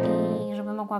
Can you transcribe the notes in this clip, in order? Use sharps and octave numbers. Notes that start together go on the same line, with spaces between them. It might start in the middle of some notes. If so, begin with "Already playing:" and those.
Already playing: A#2 F3 A3 C4 D#4 C5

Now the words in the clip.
i żeby mogła